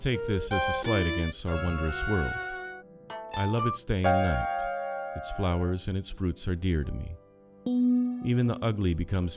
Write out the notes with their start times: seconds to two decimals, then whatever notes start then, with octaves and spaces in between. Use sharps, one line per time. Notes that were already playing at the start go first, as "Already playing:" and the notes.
0.12 A#4
0.51 C5 G5
0.84 E4 D5
1.47 C#2 C#5 F5 E6
1.90 F#4 F#5
3.10 A3
3.33 A5
3.59 D5
4.04 C#5 D#5 F5 G5
7.66 B3